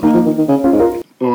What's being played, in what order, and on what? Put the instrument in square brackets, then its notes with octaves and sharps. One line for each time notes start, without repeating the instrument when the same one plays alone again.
[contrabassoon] D#3 [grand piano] A#3 D#4
[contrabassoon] F3
D#3
D#3
C#3
[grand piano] C#4 F4
[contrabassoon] G#2
[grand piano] F4 A#4